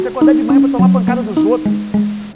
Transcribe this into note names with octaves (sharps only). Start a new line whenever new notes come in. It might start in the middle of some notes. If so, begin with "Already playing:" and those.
Already playing: F#4
D#4
C#4
F#3
A#3
D#4
G#3
G#3